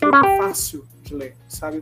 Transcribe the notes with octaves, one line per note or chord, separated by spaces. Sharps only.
D4
C#4
G4